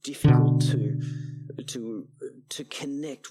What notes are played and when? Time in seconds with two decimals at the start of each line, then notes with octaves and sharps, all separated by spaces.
0.24 B2 D3